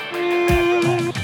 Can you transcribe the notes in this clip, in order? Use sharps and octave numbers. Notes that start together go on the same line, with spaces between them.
F4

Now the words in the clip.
Please sit back, relax,